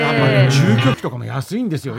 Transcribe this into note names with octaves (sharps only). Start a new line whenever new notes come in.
C3
C3
C#3
A#2
C3